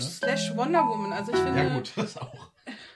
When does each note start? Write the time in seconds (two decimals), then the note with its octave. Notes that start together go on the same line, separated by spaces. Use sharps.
0.23 E3 G#3 C#5
0.76 A5 B5
1.32 F2 D3 F3 E4 F#4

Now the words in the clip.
slash Wonder Woman. Also ich finde, Ja, gut, das auch.